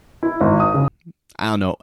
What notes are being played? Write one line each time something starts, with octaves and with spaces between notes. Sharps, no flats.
E4
G#1
D#6
C#3